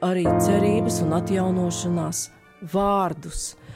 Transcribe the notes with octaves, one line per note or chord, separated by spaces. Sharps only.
F2 A2 F3 D#4 F4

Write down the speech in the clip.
arī cerības un atjaunošanās vārdus,